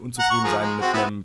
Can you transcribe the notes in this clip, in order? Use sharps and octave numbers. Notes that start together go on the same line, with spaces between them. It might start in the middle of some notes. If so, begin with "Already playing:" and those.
F#5 A#5
C#6
F3 G#4 A#4
G#3
C4 F#4
B3 E4 B4